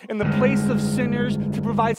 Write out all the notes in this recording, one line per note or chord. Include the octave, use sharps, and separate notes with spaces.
G1 F2 C3 G#3